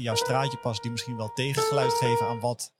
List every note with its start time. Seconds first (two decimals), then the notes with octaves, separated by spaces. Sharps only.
0.12 A#4
0.21 B4
0.29 A#4
1.57 A4
1.82 A#4
2.05 A#4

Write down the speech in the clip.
jouw straatje past. Die misschien wel tegengeluid geven aan wat